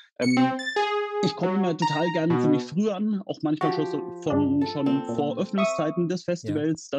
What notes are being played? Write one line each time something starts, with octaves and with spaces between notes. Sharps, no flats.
C#7
C4
A6
G#4
F#3
A#5
B2
F3 F#4 G4
G2 G#3 D4
A4
A#2 C4
A#2
E5 C#6 D#6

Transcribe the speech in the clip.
ähm, ich komme immer total gern ziemlich früh an, auch manchmal schon, so von, schon vor Öffnungszeiten des Festivals, ja.